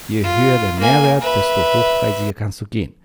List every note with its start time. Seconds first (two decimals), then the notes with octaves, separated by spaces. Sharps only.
0.23 F4
0.79 A#3 G#5
1.21 B4 E5